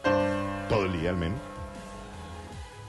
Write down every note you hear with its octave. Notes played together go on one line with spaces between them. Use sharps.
G2 D4 C5 G6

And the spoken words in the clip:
todo el día al menos,